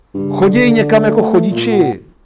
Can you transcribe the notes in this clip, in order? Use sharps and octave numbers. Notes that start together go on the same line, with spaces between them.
G2 C#3
D3
A3
A#2
F#5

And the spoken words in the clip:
chodějí někam jako chodiči